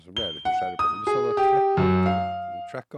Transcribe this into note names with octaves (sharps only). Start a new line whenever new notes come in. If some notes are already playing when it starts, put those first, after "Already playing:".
G7
F#5
D#6
G#4
G4
F#2
F5